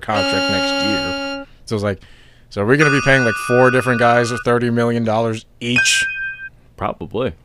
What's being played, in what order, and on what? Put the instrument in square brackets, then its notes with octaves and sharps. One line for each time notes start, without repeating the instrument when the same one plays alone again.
[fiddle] C#4 F6
[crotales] D6 D#6 F#6 D#7
[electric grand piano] G6 D#7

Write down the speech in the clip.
contract next year. So it's like, so we're going to be paying like four different guys $30 million each. Probably.